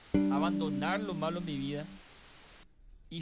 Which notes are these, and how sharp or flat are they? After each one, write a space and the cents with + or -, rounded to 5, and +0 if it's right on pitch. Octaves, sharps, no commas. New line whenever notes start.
G3 -20 D4 +0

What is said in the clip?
abandonar lo malo en mi vida y